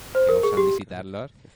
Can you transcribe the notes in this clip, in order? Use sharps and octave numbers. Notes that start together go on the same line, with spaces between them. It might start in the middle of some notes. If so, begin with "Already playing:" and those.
C5
A#4
G#4
G4